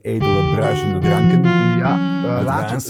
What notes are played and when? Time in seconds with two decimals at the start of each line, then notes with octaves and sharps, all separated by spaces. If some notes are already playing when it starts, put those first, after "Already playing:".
0.21 D3 G4
0.33 D#3
0.45 D3
0.63 F#4
1.02 E3 F#4
1.24 F3
1.45 F4
1.85 F#3 C#4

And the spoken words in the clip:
edele, bruisende dranken. Ja, laten,